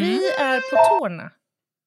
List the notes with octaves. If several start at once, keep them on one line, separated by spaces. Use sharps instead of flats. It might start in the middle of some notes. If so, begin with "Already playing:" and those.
C5
E5 A5 A#5